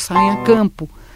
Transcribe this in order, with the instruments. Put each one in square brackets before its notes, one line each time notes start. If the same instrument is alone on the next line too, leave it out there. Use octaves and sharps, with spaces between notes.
[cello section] B2 G3 B3 [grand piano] A5 C6